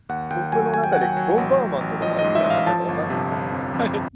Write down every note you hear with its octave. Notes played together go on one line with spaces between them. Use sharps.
D#2 F#5
D#2 G5
F#3 G#5
D#2 G#5
G5
F#3 F#5
G5
F#3
A1
A1
A1
F3 D#5
D#5
G#2
E5
A1 F5
F3 A5
G1
C3
G1
F2
F2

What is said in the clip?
僕の中で、ボンバーマンとかもあいつらなんだかわかんないじゃないですか。はい。